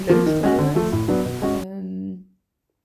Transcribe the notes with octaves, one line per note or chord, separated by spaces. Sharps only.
F3 A#3
D#3
G#3 C#4 F#4
D3
F3 A3
A2
F#3 B3 D4
B2
G#3 C#4 F#4